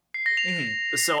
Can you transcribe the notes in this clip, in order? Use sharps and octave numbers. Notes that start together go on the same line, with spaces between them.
C7
A#6
F7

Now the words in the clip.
Mm-hmm. So